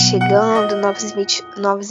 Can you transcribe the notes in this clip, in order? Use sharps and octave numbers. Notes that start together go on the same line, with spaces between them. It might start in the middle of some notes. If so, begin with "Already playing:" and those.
Already playing: B2 F#3 B3 F#5
F#5
D#5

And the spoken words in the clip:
chegando, novos, novos